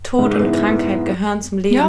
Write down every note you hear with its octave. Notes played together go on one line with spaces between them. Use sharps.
G#2
E3 B3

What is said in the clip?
Tod und Krankheit gehören zum Leben Ja.